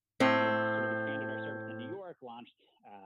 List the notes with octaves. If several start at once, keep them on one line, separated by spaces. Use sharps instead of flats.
A2 C4